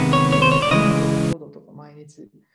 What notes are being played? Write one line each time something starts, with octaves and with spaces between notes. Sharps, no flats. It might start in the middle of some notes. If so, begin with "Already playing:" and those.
Already playing: C3 D#3 G#3 B3
C#5
C#5
C5
C#5
D5
C#3 E3 G#3 D#5